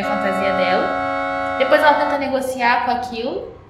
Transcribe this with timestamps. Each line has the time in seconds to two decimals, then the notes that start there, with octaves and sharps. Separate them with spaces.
0.01 C#4 E5 F#5